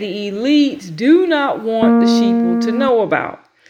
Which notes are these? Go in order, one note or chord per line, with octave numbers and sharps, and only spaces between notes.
A#3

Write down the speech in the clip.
the elites do not want the sheeple to know about.